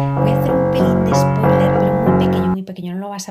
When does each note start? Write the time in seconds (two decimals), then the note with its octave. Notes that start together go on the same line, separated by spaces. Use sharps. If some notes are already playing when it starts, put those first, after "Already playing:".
Already playing: C#3
0.17 F#1
0.49 F#1
0.80 F#2
1.12 C#3
1.43 F#1
1.75 F#1
2.07 F#2